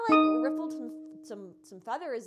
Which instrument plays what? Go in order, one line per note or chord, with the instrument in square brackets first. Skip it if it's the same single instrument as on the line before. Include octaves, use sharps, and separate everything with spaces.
[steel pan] D#4 D#6